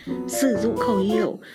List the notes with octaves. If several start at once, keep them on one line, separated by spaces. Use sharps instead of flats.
F2 F#3 B3
F4 D5
D#1 A2
B4 B5
F4 F#4 C#5 F5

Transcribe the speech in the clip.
sử dụng khẩu hiệu